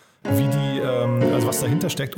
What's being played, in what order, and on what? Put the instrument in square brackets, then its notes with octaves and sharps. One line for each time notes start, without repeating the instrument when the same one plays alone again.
[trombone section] C#3 [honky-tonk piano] G#3 C#4
[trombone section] C5
[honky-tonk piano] D3 F#3 A#3 [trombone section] A3